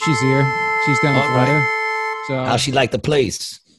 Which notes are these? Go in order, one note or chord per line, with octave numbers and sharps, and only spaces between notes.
A4 C6